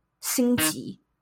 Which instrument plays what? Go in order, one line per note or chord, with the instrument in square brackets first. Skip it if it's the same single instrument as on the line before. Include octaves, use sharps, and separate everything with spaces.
[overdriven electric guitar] D#3